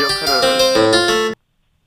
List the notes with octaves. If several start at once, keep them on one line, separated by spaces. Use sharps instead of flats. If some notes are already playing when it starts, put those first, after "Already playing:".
Already playing: D5
G4
F5
C4
C5
A2
F4
A3